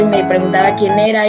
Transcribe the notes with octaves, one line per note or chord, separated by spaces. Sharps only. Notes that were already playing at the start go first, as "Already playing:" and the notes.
Already playing: F#2 E3 G#3 E5
F#2 F#5
E3 G#3
F#5
A2 G#5
E3 G#5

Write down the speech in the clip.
y me preguntaba quién era.